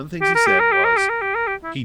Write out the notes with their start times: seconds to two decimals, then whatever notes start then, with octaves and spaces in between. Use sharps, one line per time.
0.21 G4
0.35 A#4
0.47 G4
0.60 A#4
0.72 G4
0.85 A#4
0.97 G4
1.09 A#4
1.22 G4
1.35 A#4
1.47 G4
1.63 E4